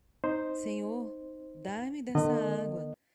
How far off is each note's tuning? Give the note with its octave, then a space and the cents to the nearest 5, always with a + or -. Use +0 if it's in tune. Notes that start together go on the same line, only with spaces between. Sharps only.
C4 +0 D#4 +0 C5 +0
D3 +40 B3 -40 D#5 -20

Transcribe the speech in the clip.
Senhor, dá-me dessa água,